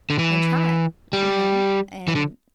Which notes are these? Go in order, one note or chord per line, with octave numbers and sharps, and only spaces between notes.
D3
E3
G3
E3
D3